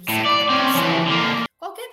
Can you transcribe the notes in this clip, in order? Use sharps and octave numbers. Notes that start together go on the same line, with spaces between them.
A2
D5
C4 C#4
E3 F3
D3 A#3